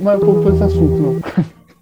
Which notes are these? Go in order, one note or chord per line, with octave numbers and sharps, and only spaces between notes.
G4
E3 G#4
E2 G4
E3